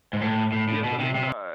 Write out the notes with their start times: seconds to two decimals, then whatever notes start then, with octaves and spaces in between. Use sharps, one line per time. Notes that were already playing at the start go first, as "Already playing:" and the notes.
0.13 G#2
0.21 A2
0.52 A2
0.68 A2
0.84 B2
0.99 C3
1.15 C3